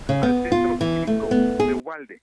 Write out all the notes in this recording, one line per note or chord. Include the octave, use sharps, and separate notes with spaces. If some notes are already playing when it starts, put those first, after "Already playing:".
C#3
B3
F4
E3
A3
B3
G#4